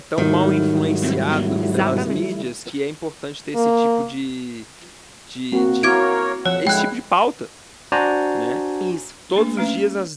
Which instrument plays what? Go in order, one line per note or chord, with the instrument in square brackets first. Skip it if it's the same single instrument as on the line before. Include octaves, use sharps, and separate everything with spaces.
[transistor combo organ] G#2 F#3 [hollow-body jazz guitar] D#3 [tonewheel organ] G3 A3 E4
[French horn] A#3
[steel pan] A#3 C4 F#4
[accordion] A#3 A#4 C#5 [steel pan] E4 F#4 [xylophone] D6 G#6 D7
[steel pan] F3 [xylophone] C#5 [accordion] F#5 E6
[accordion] D3 E4 [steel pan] G#3 [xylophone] G5 F#6
[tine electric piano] D4 F#4 C5 D5 G#5 A#5
[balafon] A#3 D4 B4
A3 C#4 B4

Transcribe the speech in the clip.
tão mal influenciado pelas mídias que é importante ter esse tipo de, de, de esse tipo de pauta, né? Isso. Todos os dias às